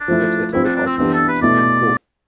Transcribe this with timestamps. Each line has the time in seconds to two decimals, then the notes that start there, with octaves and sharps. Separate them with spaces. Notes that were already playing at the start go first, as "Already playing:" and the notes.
Already playing: D4
0.08 F3 A3 E4
0.53 F3 C4 E4 F4
0.65 D4
0.76 D4
0.86 C4
0.98 E3 B3 C4 D4 G4 B4
1.13 A4
1.28 B4
1.42 B2 A3 E4 D5